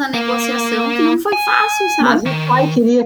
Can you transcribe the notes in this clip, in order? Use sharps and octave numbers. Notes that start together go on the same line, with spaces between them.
A#3
G#5
D#3